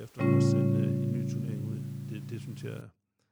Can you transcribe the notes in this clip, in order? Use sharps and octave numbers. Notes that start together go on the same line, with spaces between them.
A2 C#3 G3 A3 C#4 F4